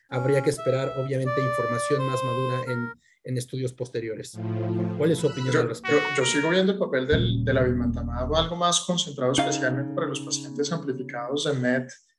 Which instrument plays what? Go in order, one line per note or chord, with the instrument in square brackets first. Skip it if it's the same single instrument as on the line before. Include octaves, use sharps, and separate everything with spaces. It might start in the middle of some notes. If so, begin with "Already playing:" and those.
[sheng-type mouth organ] C#4
E5
D5
C5
A#4
[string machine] A2 F3
B5 E6 F#6 B6
[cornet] F#4
A#4
[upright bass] D#1 C#3
[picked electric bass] C#3 [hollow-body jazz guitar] D#4 F5